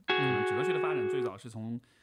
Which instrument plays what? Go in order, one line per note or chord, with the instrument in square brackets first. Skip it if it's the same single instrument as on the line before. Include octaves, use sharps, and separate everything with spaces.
[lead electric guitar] F#4 G#4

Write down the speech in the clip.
可能哲学的发展最早是从